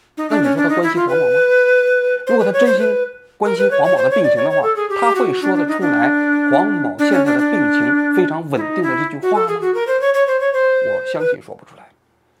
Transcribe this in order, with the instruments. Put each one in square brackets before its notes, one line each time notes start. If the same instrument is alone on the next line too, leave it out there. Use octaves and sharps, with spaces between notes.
[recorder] D#4
D4
C#4
D4
D#4
E4
F4
B4
C5
B4
C#5
C5
B4
A#4
B4
C#5
C#5
C5
C#5
D5
C#5
C#5
A4
G#4
G4
F#4
D4
D4
D#4
D4
D4
C#4
D4
D4
E4
D#4
E4
F#4
A4
G#4
F#4
A#4
C5
C#5
C#5
C5
C#5
C5
B4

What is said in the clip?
那你说他关心黄某吗？如果他真心关心黄某的病情的话，他会说得出来黄某现在的病情非常稳定的这句话吗？我相信说不出来。